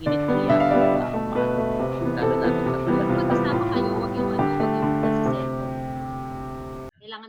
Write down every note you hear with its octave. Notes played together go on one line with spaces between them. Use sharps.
D3 D5
G3 B3
D3 E5
F5
G3 B3 D5
E5
B2
A3
B2 B4
A3
C3
E3 B3
C3 A4
E3 B3
C3
E3 G3 B3
C3 F4
E3 G3 B3 G4
A2 F4
G3 B3
A2
G3 B3
D3 G4
A3
D3
A3
C3